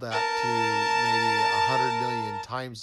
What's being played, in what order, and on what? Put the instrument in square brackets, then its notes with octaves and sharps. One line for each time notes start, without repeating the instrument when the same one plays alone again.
[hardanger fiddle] A#4 A5